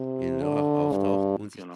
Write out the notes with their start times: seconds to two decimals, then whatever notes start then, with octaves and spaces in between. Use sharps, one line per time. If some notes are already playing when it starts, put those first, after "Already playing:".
Already playing: C3
0.42 D3
0.92 G2